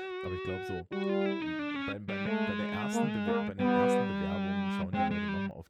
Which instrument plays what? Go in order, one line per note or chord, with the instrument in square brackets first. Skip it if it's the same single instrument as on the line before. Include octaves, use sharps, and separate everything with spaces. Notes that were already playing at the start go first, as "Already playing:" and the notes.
Already playing: [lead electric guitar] F#4
[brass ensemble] G3 [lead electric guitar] F#4
[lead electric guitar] F4
E4
D#4
D4
C#4
G3
[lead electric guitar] G#3 [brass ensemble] A3
[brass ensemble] A#3
A#3
[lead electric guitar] G3 [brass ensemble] B3
[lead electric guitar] G#3 [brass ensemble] C4
[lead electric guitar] G#3
G3